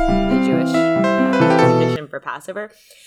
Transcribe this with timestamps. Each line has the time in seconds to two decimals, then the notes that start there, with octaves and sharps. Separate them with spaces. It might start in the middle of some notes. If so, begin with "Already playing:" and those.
Already playing: E4 F5
0.08 G3
0.30 C4
0.52 E3
0.74 E4 E5
0.96 G3
1.04 C5
1.18 C4
1.33 B4
1.40 E3 A4
1.50 G4
1.59 B2 A4